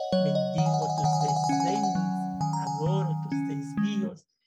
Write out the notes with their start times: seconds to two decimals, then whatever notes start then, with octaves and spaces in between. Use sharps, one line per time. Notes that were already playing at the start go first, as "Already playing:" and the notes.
Already playing: C#5 D#5 F#5
0.12 F#3 C#5
0.35 D#5
0.58 D#3 F#5
0.66 G#5
0.74 F#5
0.82 G#5
0.90 F#5
0.98 G#5
1.04 D#3 F#5
1.13 G#5
1.21 F#5
1.28 G#5
1.36 F#5
1.44 G#5
1.49 C#4 F#5
1.60 G#5
1.68 F#5
1.76 G#5
1.83 F#5
1.95 F#3
2.41 D#3 G#5
2.53 A#5
2.67 G#5
2.86 D#3
3.32 C#4
3.77 G#3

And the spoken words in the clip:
bendigo tus desdenes, adoro tus desvíos